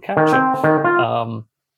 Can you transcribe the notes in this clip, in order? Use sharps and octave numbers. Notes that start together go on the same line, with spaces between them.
D#3
C4
D#3
F4